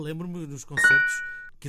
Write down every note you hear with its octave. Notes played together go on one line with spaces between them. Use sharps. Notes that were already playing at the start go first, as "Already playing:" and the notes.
A#6
F#6
D7